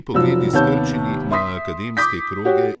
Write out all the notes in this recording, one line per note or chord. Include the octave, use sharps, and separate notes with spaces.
F1 F3 F#3 E6
D#2 C3 B3 C#5 A5 G6
E5 C6 D#6 B6
D6 D#6 G6 B6
F#4 G4 C#5